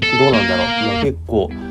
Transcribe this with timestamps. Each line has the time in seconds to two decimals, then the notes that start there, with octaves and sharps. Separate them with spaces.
0.03 A4
0.34 A#3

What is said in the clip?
どうなんだろう。まあ結構、